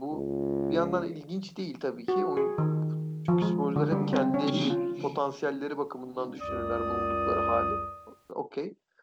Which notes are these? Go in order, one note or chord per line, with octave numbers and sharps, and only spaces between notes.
C#2
F#4
G#4
D#3
F3
G#3
D3
G3
C4
C#4
F4
C#2 F#2 D5 D#6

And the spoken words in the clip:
bu bir yandan ilginç değil tabii ki. Oyun, çünkü sporcular hep kendi potansiyelleri bakımından düşünürler bulundukları hali. Okey.